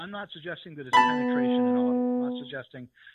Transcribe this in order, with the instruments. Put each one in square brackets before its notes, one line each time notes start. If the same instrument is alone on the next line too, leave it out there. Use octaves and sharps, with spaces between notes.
[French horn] B3 [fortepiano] A5 B5